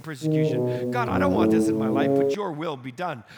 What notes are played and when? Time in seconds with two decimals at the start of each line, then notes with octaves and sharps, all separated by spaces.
0.22 D#3
0.51 B2
0.79 B2
1.08 F#2
1.36 A2
1.64 A2
1.92 C#3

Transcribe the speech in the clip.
persecution. God, I don't want this in my life, but your will be done.